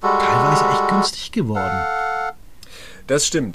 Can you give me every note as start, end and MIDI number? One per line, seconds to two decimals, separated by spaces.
0.03 1.05 55
0.03 1.05 56
0.03 1.05 66
0.03 1.05 69
1.55 2.29 69
1.55 2.29 77
1.55 2.29 78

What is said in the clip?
teilweise echt günstig geworden. Das stimmt.